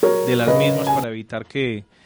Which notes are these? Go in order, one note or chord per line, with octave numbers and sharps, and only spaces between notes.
F#3 A#4 C#5
C#3 B4 D#5
G#5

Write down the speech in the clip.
de las mismas para evitar que